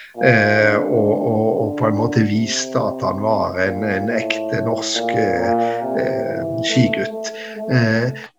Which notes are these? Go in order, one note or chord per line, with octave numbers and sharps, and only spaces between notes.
A#2
D3
D3
C3
A#2
A2
A#2
A#2
C3
E3
A3
A3
A3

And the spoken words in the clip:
eh, og, og, og, på en måte viste at han var en, en ekte norsk eh, eh skigutt. Eh,